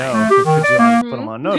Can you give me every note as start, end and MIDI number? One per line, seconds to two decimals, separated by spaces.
0.13 0.25 57
0.30 0.39 67
0.45 0.58 51
0.64 0.77 74
0.79 0.98 58